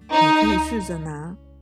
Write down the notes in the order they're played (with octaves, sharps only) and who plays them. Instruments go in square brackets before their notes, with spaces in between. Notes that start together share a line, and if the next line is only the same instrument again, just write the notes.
[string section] D#4